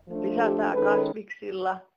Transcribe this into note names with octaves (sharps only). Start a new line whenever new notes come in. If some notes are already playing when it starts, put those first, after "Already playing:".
F3 A3 D4
G4 A4
D#3 G#3 C#4 A4 B4